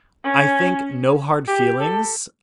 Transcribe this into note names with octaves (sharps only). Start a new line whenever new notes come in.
C#4
G4
A4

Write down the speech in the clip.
I think No Hard Feelings